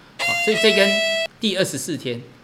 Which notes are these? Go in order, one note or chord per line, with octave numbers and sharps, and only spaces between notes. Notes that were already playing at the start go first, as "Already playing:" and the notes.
F5
E5